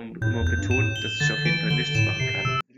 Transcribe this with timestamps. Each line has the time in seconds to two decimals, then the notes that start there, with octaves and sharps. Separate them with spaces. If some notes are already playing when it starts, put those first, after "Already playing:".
0.21 A2 G6
0.40 E2
0.47 G6
0.58 G2
0.71 E7
0.78 A2
0.96 G7
1.20 D3 A6
1.45 E3 D7
1.70 D3 G7
1.95 A2 E7
2.20 C3 C7
2.45 C3 E6